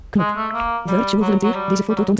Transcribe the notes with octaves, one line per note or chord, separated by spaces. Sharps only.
G#3
A3
A#3
G3
F#3
F#3
G3
G3
F#3